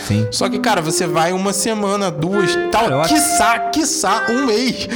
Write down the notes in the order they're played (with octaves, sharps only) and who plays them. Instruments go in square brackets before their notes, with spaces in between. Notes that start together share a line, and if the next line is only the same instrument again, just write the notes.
[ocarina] B4
B3
F4
[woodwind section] F4
F5
G4